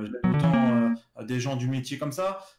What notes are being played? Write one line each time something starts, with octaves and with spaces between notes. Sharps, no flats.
F#3
D3
E3
A#3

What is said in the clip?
autant des gens du métier comme ça.